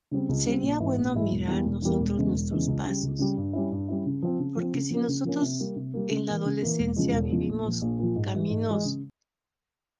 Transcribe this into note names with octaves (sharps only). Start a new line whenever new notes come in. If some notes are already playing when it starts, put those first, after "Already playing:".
C#3 G3 C4
C#2
C#3 G3 C4
A#1
G#2 E3 G#3 E4
A#1
G#2 E3 G#3 E4
E1
E2 E3 G3 A#3
E1
E2 E3 G3 A#3
E1
E2 C#3 E3 G#3
E1
E2 C#3 E3 G#3
C#2
C#3 G3
C#2
C#3 G3
G2
G3 C#4 E4
G2
G3 C#4 E4
C#3
F3 C4
C#3
F3 C4
C#3
F3 A#3 C#4
C#3
F3 A#3 C#4
C3
G3 A#3
C3
G3 A#3
C#3
E3 A#3
C#3
E3 A#3
E1
E2 C#3 F3 G#3
E1
E2 C#3 F3 G#3
A#1
A#2 F3
A#1
A#2 F3
G#2
E3 G#3
G#2
E3 G#3
C#3